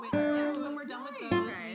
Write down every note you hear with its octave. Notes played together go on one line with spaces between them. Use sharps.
D4
F4